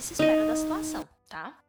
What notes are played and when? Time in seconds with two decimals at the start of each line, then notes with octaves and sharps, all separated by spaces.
0.19 D#4 D#5